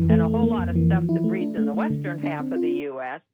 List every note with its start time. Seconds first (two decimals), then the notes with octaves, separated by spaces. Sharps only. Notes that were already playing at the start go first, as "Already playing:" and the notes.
Already playing: F2 E3
0.10 A3
0.25 A3
0.43 A#3
0.58 F2
0.76 E3
0.92 F3
1.09 E4
1.24 A3
1.41 D4
1.58 A3
1.74 A3
1.90 D3
2.06 D4
2.23 D4
2.40 C4
2.56 F4